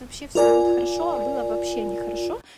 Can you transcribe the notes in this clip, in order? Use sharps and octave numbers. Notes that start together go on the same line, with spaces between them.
F4 A#4 D5 G#5